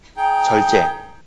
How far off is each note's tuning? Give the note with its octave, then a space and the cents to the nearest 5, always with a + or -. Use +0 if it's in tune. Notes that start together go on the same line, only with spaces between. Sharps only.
D#4 +0 G#4 +25 G5 +0